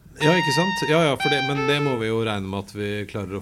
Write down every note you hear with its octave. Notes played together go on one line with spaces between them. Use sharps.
A#5
G5
A4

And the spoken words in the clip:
Ja, ikke sant? Ja, ja, for det, men det må vi jo regne med at vi klarer å